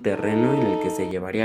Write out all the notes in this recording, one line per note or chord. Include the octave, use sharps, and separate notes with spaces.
D#4 A4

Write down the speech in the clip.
terreno en el que se llevaría